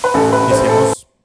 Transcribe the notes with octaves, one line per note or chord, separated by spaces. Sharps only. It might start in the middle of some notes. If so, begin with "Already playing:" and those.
B4
A1 A4
A2 B4
A2 C5
A4